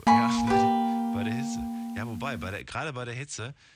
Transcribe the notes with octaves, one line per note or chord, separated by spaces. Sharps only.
A#3 G#5 B5 C#6
G4 B4